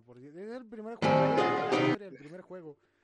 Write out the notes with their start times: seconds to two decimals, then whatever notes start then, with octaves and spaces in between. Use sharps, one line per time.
1.02 A2 D#3 G3 C4 G#5
1.38 F4 G#4 D#5 F5 F#5
1.72 C3 D#3 B3 C4 D#4 G4